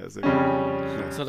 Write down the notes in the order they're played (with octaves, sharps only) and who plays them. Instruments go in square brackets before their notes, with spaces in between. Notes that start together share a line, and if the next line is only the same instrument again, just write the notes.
[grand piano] F2 C#3 G3 C#4